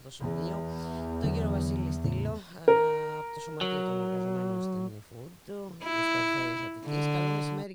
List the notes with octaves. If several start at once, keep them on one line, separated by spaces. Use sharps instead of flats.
E2
D3 F#3 B3
A2 C#3
A#4
F#3
E4
D3